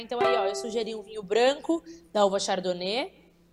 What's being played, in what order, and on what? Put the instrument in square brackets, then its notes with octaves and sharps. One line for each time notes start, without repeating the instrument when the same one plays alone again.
[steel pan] G4 E5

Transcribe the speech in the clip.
Então aí, ó, eu sugeri um vinho branco da uva Chardonnay,